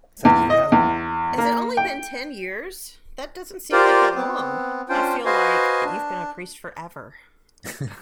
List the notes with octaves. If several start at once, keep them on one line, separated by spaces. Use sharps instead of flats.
E2
D#5
E2
A#3
G5
F4 G4 A#4 C5 D5
B3 C4
C#4 D4 F4 C5 G5
F#4 B4 C5 D#5 F5 G#5
D4